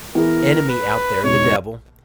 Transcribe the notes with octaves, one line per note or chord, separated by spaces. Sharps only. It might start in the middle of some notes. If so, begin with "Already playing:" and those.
E3 B3 E4 G#4 A#4
B4
E2 B2 G#3 D#4 C#5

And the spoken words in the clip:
enemy out there the devil